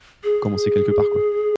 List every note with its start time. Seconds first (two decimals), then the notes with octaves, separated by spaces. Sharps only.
0.24 G#4